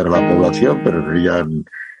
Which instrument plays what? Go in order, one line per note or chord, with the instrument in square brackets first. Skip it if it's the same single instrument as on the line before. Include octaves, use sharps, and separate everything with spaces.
[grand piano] D#3 G#3 D#4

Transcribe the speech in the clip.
era la población, pero serían